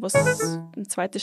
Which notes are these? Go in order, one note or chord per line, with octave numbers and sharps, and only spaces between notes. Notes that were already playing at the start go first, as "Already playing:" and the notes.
G#1 C#5
B4
E3 A4